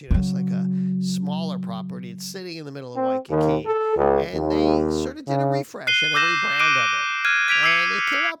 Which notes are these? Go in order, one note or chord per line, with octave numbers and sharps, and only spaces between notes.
C#3 F#3
C4
D#2
A4
C#2
D#2
C#3
F#6 C7 D#7 G7
D6 E6 G6 A#6 E7
D6 F#6 D7 D#7
F6 F#6 G#6 D#7
G#6 B6 D7 F7
D6 E6 G#6 C7 C#7 D#7